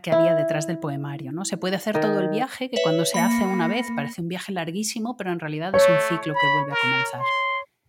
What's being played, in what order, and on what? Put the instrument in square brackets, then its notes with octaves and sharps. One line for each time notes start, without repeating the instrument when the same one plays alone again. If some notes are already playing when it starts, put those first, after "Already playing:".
[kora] E4
D#3
[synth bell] B4 C#5 E5
[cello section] A#3 [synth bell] B5 A#6 C#7
[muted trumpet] A3 [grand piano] C#5
[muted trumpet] B5
A#4
C6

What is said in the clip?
que había detrás del poemario. ¿no? Se puede hacer todo el viaje, que cuando se hace una vez parece un viaje larguísimo, pero en realidad es un ciclo que vuelve a comenzar.